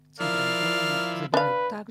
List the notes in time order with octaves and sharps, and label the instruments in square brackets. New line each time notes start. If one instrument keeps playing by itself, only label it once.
[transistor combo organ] F3 E4 [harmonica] A#4 D5 F5
[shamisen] D4 F5 [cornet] B4